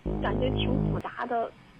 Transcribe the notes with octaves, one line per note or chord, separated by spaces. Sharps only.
G#1